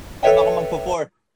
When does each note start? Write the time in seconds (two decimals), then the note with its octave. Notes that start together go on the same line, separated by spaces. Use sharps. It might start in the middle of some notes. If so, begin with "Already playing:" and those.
0.23 A4 B4 C#5 E5 G5